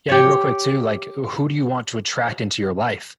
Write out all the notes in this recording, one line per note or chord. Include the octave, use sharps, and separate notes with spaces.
G4 C#5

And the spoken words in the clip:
Yeah, and real quick too, like who do you want to attract into your life?